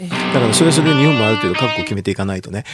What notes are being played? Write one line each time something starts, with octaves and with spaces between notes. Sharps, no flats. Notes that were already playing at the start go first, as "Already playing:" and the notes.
B1 C3
D4
D#4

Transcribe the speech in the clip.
だからそれはそれで日本もある程度覚悟を決めていかないとね。